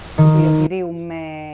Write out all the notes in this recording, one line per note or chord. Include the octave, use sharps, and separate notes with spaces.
D#3